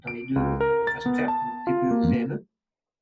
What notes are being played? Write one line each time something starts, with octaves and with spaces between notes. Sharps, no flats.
D7
C#2
A#4
A6
B3
A5
F4
A#3